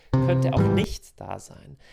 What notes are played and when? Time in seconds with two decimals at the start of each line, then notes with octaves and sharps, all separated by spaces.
0.13 C3
0.57 G#2 E3 G3